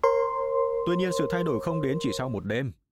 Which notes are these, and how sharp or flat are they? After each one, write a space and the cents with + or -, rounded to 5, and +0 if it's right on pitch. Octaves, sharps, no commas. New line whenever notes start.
A#4 +0 C#5 -45 C6 -5